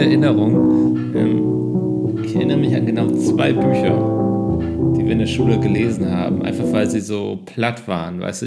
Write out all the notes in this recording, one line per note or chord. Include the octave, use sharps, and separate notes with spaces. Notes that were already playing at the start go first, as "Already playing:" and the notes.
Already playing: A2 F#3 B3 D#4
A2
F#3 B3 D#4
B2
F#3 A3 D#4
B2
F#3 A3 D#4
A2
F#3 B3 D#4
A2
F#3 B3 D#4
A2
G3 C4
A2
G3 C4
E2
C3 E3
E2
C3 E3
F#2
E3 B3 E4
F#2
E3 B3 E4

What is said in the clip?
Erinnerung. Ähm, ich erinnere mich an genau zwei Bücher die wir in der Schule gelesen haben, einfach weil sie so platt waren, weißt du,